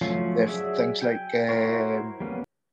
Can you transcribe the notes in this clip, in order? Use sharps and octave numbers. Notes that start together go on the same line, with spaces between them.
F3 F#3 A3 C#4 F4
F#3 G#4 D5 E5
G5 G#5
E4 F#4 A#4 C5 C#5
G3 A#3 B3 C#4